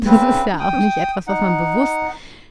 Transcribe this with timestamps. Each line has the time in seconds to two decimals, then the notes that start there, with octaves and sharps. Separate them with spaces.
0.06 C#3 C4 B4
0.60 G5 D#6
1.27 D#4 F#5